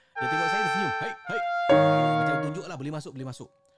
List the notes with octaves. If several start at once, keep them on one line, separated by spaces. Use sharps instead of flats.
A4 G5
F5
D#3 C#5